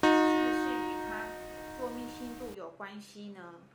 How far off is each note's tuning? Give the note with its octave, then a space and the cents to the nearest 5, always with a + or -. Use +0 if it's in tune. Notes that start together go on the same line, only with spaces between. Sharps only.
D#4 +0 F#4 -40